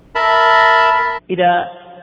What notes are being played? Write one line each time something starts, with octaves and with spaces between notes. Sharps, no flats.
A#4 E5 A5 B5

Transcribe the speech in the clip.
إذا